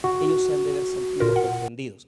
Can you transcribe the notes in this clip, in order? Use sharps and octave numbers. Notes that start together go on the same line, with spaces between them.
F#4
A#2 F4 A#4
F#5